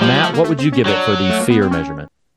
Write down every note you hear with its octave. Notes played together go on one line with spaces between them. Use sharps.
F3 G3
G3
A3
A#3
A3
C4
C#4
F#3 D4
A3
A#3
B3
C4
C#4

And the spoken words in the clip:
Matt, what would you give it for the fear measurement?